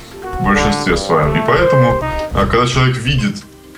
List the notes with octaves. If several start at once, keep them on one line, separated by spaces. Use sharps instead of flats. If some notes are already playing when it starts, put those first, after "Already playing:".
F#4
D3
G2
A3
C5
D#4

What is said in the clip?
в большинстве своем. И поэтому, э, когда человек видит